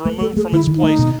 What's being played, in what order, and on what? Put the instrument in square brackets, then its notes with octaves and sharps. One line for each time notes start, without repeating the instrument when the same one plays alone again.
[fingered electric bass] A3 [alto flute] B4
[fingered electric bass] A3 [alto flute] A4
[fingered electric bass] A3 [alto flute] G#4
[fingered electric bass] D#3 [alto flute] E4
[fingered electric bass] D#3
[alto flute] D#4
[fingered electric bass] A3
B2